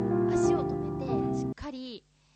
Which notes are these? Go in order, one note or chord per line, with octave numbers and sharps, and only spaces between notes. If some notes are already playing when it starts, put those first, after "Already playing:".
Already playing: C2 A#2 G3
F4
F4
D2 D3 F3 G4
C2 C3 A#3 G4